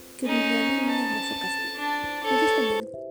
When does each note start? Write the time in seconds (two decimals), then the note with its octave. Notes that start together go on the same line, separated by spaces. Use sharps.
0.25 C#4 D#4
0.90 A5
1.76 D4
2.23 A4 C#5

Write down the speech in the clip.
que vivían en un hermoso castillo. Ellos tenían